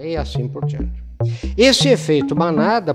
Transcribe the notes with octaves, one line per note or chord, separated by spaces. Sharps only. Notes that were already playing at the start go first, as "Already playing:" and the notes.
C#2
C#3
D3
A#1
A#2
C2
D#3
C#4
F3
A3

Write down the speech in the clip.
e assim por diante. Esse efeito manada